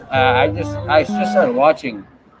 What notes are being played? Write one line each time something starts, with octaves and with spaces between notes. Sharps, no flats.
D#2 G#2 B4
D4
F3
G#3 F#5